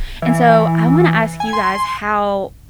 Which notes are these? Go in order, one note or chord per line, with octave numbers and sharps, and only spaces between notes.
E3
G#5
C6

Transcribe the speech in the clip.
And so I want to ask you guys how